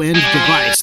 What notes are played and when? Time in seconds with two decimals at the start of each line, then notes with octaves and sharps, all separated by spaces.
0.15 G#3 G#5
0.24 G3
0.34 F3
0.44 G3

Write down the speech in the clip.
end device.